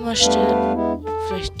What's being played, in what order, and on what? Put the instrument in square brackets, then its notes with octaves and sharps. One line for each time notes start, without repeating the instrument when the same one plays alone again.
[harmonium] G3 A3 B3 D4 B4 F5
G#3 B3 E4
A4